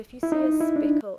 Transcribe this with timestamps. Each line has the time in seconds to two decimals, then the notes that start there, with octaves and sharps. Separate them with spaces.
0.23 E4
0.32 D#4
0.61 E4
0.76 D4